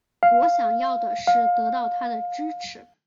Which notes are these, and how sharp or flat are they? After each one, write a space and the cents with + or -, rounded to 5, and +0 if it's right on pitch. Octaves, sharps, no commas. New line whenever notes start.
F5 -5
F5 +20